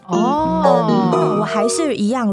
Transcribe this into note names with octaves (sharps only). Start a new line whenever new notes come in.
F3 A3 F4
B1
A4 C#5 D5 F#5 G#5 A#5
F3 A#3 F#4
F#4 A#4 E5 D6 D#6